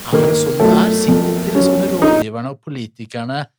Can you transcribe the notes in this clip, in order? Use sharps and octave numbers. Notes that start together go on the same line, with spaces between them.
D#3 A#3
F#3 A3
F2
F#3 C#4
D#4